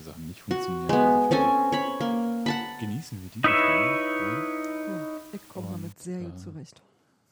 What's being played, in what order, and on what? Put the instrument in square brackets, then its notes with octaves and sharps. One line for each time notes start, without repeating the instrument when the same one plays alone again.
[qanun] F#4
G#3 B3
C4 C#4 A4 G#5
C#5 B5
A#3
F#5 A5 B5
[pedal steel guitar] D#4 E4 B4 C#5 E5